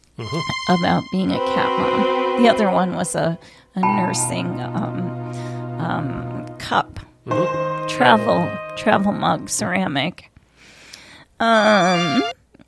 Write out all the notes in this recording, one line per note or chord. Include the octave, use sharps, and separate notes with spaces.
C6
C4 F#4 B4 C5
B2 D#4 F4 G5 A5 B5
D#3 C5 D#5
D6
F5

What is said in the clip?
about being a cat mom. The other one was a, a nursing um, um, cup, travel Travel mug. travel mug, ceramic. Um,